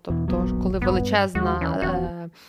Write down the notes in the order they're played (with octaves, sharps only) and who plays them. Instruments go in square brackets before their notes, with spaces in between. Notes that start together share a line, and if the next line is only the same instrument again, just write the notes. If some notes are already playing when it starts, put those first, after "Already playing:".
[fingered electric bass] E2 [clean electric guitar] B2 E3
[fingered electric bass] D#1 A#1 [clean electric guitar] F#3 B3
[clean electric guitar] G2 [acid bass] B3
[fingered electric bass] D#2 [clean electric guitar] G#3 [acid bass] F#4
[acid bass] E3 [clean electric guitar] C#4
[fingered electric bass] E1 E3 B3 [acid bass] F#4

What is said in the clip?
Тобто, коли величезна е,